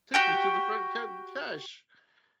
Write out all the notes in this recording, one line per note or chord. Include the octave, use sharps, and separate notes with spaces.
F#4 G4 G5